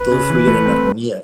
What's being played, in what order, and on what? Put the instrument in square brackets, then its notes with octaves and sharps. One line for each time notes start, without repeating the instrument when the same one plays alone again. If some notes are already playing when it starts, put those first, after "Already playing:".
Already playing: [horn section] B4
[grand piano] C#3
E3
A3
C4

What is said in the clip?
todos fluyen en armonía